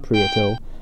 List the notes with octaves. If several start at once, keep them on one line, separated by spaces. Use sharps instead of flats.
G5